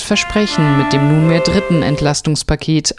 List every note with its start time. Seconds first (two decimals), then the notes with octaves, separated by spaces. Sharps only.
0.10 F4
0.50 D4 E5
1.18 G4 C5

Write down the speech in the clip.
Versprechen mit dem nunmehr dritten Entlastungspaket